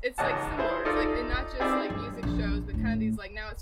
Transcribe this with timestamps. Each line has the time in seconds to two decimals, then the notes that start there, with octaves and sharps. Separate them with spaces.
0.18 C#2 G#2 C#4 D#5 F#5 A5
0.57 E4 G#4 C5
0.85 D#4 F4 A4 D5 D#5
1.60 C4 D#4 E4 G#4 D5 E5
1.90 G1
2.23 A#1
2.74 A2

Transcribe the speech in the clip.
it's like similar. It's like and not just like music shows, but kind of these like now it's